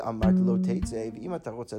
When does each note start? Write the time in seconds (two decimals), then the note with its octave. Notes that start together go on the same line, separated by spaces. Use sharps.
0.23 F#3
0.82 A#3